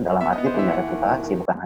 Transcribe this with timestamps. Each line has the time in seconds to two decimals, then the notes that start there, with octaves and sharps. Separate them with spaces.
0.21 B3 E5
0.33 D#5
0.38 B3
0.46 C5
0.54 E3 E5
0.71 D#2 F#5
0.88 D#3
1.05 E1
1.23 D#3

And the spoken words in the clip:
dalam arti punya reputasi bukan